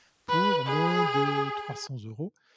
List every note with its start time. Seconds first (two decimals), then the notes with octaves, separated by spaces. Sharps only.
0.29 B4
0.67 G#4